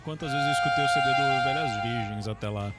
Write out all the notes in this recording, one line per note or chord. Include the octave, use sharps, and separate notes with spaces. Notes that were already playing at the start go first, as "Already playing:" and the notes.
F5 G5